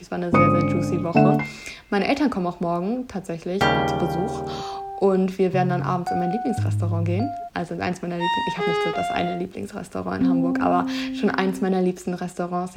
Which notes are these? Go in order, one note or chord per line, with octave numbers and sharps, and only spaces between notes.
G#1 D3 C#4 C5 D#6 C#7
D3 A3 E5 F#5 E7
C7
D#2 C#3 G3 G4
C#3
F#5
G#2
F5
A#5
G#4
F5
C4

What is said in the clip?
Es war eine sehr, sehr juicy Woche. Meine Eltern kommen auch morgen tatsächlich mal zu Besuch. Und wir werden dann abends in mein Lieblingsrestaurant gehen. Also in eins meiner Lieblings... Ich habe nicht so das eine Lieblingsrestaurant in Hamburg, aber schon eins meiner liebsten Restaurants,